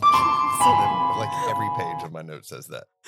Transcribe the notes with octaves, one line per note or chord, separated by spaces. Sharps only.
D6
A5 C6
G#5 B5